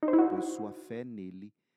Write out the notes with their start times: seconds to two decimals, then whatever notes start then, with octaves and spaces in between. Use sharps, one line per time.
0.03 D#4
0.08 C5
0.13 E4
0.19 F#4